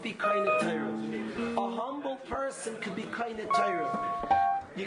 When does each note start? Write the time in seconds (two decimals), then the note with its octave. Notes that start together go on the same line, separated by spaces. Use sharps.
0.24 D#5
0.47 D#5
0.61 A2
1.38 A#3
3.50 F5 C#6
4.31 G5